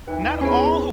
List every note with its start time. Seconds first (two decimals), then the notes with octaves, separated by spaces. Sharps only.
0.08 D#2 E3
0.41 B3 C#4 G#4 C5